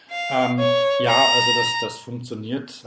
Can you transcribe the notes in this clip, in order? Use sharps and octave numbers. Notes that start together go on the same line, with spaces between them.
F5
C#5
A#5